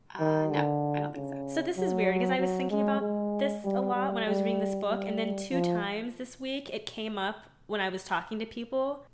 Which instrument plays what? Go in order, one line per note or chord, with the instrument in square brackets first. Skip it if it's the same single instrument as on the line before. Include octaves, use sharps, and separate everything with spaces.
[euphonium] D#3
D3
C#3
F#3
F#3
G#3
G#3
G3
G3
G3
G3
F3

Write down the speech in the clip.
uh, no, I don't think so. So this is weird because I was thinking about this a lot when I was reading this book, and then two times this week it came up when I was talking to people.